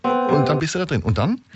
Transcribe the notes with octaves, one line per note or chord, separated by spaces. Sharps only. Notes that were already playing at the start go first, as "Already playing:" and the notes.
B3 C4
C3